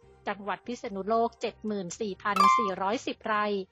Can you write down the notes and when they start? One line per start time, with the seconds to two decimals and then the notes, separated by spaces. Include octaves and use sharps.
2.36 E6
2.40 D6
2.43 C6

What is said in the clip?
จังหวัดพิษณุโลก 74,410 ไร่